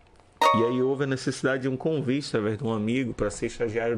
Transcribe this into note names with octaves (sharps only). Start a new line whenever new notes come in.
C#5 D#5 A#5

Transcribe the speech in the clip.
E aí houve a necessidade de um convite, através de um amigo, para ser estagiário